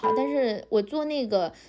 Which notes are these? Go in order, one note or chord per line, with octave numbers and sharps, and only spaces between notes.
A4 B5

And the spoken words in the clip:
好，但是我做那个，